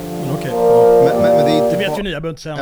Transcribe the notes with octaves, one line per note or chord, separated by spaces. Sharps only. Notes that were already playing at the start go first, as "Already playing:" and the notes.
Already playing: G2 D3 F3
F3 A#3 F4 A#4 D5
A#2 A#3 G4 D5